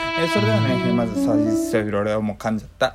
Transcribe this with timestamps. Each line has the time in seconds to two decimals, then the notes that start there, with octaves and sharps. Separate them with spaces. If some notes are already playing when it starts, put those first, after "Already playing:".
Already playing: E4
0.36 A2
0.52 A2
0.68 F#3
0.83 F#3
1.15 C#4
1.30 D4
1.46 E4